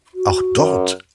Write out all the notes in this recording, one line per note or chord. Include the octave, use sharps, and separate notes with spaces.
F#4
F#2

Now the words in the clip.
auch dort